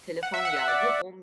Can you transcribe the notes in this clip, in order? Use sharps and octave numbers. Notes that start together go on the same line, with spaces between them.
F#5
E5
F#5
E5
D5